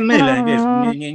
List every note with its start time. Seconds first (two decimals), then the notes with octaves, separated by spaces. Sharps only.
0.12 D4
0.19 C#4
0.27 C4
0.36 B3
0.43 A#3
0.66 B3
0.84 A#3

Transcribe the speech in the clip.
mylę, wiesz, nie, nie,